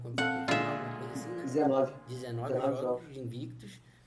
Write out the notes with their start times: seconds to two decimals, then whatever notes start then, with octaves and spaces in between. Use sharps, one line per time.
0.18 C4 A4 F5 F#5
0.48 A#2 D3 G#3 F4 E5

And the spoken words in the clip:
con- confirmar alguma coisa assim, né? 19. 19 19 jogos invictos.